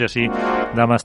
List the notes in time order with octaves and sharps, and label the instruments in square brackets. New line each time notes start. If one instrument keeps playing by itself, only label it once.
[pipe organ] G#3 A#3 C4 D4 F4 F#4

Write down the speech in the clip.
y así da más